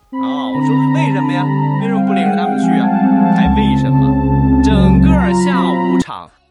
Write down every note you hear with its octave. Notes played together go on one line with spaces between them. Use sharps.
C4 B5
D3 A#5
D3 A5
G3
C4 G5
F5
F#5
G#3
G5
F3 G#5
A5
C4
A5
C#2
C#3
C#2
F#3
F4 A#5
B5
C4
A#5